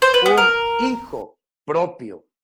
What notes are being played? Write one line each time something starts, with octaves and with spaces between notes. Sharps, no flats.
C5
B4
B3
A#4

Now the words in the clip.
un hijo propio